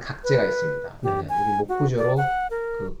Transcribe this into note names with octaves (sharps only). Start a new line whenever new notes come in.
B4
G4
G#5
F#4
D5
F#5
A#4